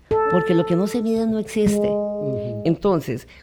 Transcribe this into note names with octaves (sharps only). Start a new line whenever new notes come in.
A4
G#3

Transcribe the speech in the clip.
porque lo que no se mide no existe. Entonces,